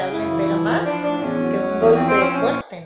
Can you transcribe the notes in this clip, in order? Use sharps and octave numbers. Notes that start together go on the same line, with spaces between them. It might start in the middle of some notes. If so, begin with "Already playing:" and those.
Already playing: C#3
F#2 E4
E3
F3
F3
F3 D4
A2 D4
E2 C#4
F#3
F#3
E2
F3 C4
C4
F3
C#4
A#2 C#4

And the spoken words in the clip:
hablen pega más que un golpe fuerte,